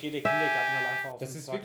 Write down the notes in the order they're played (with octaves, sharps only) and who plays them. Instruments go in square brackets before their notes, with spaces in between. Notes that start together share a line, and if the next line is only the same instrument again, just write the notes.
[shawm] G4 [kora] E5 [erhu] G#5